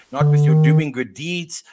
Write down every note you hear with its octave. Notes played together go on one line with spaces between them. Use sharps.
D3
D#3